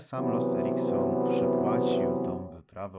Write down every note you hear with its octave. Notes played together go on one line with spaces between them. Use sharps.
C3 E3 F#3 B3